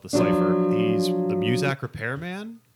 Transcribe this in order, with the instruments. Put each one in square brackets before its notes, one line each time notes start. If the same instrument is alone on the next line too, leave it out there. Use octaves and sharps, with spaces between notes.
[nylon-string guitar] F3 F#3 D4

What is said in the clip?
the Cypher. He's the Muzak repairman.